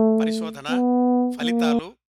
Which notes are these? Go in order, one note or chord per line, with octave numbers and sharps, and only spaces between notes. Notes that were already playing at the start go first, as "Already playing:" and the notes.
Already playing: A3
B3
A#3